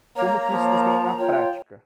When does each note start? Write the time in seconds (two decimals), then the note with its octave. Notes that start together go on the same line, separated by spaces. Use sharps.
0.16 A#3 C#5 A#5
0.50 F3 A#3
1.19 F4 C#5 G5